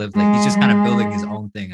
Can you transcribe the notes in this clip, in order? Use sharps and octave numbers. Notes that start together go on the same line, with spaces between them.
G#3
G#3